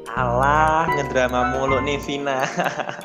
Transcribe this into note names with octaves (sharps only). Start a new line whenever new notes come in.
B1
G5 C#6
C#2 F#4 B5
F#5 E6
A#1 G2 A5 C6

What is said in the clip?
Alah, ngedrama mulu nih Vina.